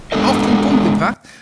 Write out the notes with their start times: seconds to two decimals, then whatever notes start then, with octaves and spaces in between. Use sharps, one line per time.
0.12 G#3 B3 D4 A4 A#4 D#5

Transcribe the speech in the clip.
auf den Punkt gebracht